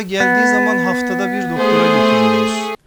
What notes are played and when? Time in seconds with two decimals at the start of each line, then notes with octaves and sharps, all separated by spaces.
0.20 B3
1.58 A3 G#4 C5